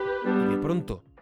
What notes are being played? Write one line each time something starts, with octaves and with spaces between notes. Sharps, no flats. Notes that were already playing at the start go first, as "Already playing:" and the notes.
Already playing: G4 B4
G3 B3 D4